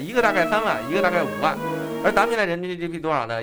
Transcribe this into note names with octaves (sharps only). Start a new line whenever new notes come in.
D#3 A#3 D#4 E5
D#3 G#3 D#4 C#5
D#3 A#3 C#4 E4 B4
A#4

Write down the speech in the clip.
一个大概三万，一个大概五万，而咱们现在人均 GDP 多少呢？